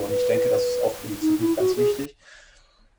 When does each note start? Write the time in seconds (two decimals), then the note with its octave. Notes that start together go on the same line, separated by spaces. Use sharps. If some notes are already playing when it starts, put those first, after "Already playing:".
0.09 B4
1.21 D#4
1.40 E4
1.59 F#4
1.77 G#4